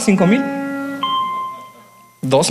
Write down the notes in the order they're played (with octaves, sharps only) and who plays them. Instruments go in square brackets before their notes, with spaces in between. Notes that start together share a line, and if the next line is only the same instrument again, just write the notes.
[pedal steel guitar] C#4
C6